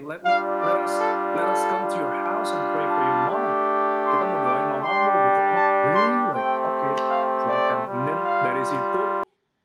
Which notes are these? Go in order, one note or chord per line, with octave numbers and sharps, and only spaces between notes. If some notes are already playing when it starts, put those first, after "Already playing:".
G3 D4 F4 F5
D5
A4
A4
G3 D4 F4
A5
A3 D4 G4
C6
D6
G3 D4 G4 C6
A5
C6
A3 C4 G4 G5
F5
D5
G3 F4
F5